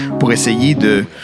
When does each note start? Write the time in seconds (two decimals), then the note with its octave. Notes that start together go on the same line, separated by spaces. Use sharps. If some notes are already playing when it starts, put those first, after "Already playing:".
Already playing: C#3
0.10 G#3 D#4 F#4
0.26 C#3
0.42 G#3 D#4 F#4
0.58 G#1
0.76 C#3 F#3 C#4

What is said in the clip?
pour essayer de